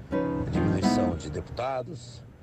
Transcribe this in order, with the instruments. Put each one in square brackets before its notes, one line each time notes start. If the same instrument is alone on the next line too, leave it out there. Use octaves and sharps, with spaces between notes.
[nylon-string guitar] C#3 F3 C#4 D#4 B4
D#3 F3 A3 C4 D#4 F4
G#3 B3 D#4 E4 A4 C5
A#4